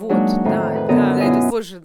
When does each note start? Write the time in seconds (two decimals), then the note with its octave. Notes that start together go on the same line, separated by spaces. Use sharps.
0.09 F#3 G#3 A#3 D4 D#4 F#4
0.45 F2 A2 D#3
0.75 B4
0.89 F#2 D3 B3 A4 A#4 D#5
1.20 F#2 B2 E4 F4 D#5 G#5